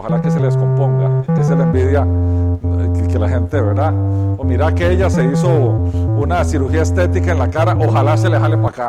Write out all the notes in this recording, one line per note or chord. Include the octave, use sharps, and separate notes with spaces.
E3
E3
C3
E3
D3
E3
F2
F2
G2
F2
F2
E2
F2
F3
E3
E3
C3
A#2
A2
F2
F2
A2
E2
E2
F2
F2
A2
G2
A2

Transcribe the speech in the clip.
Ojalá que se le descomponga, que es la envidia que la gente, ¿verdad? O mira que ella se hizo una cirugía estética en la cara, ojalá se le jale para